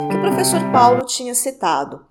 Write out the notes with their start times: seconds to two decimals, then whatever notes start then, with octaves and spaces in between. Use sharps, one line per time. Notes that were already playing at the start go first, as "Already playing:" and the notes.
Already playing: D3 G5
0.10 G3
0.31 C3
0.52 G3
0.74 A#2 F5